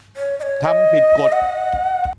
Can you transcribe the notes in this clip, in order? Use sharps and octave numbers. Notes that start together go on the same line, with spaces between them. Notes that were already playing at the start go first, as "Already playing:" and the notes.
C#5
D#5
C#5
D#5
F#5